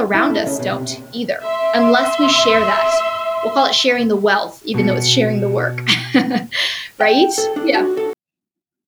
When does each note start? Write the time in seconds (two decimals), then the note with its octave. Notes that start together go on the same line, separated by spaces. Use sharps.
0.15 E4
0.30 A3
0.46 C#3
0.59 B2
0.72 C3
1.44 E5 C6
4.74 B2 C#7
7.01 G5
7.38 A4
7.56 D4
7.74 F#4
7.97 A4